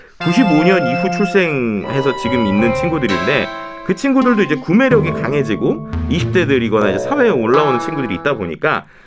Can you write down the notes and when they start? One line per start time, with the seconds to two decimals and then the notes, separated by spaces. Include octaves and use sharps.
0.20 F3 F5 E7
1.83 D#2 B5
2.24 E1 F#2 A2 C#4
2.59 D2 C3 C4 C5
3.09 E4 C5 C#5 E5 G5
4.22 C4 C6
4.91 E2 D#3 E3 G3
5.07 G1 A3 C#6
5.93 E2
6.20 A#2
6.81 B1
7.54 E3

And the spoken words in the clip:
95년 이후 출생해서 지금 있는 친구들인데 그 친구들도 이제 구매력이 강해지고 20대들이거나 이제 사회에 올라오는 친구들이 있다 보니까